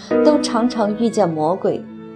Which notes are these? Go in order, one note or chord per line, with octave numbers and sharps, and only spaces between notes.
B3 D#4 A#4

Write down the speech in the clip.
都常常遇见魔鬼。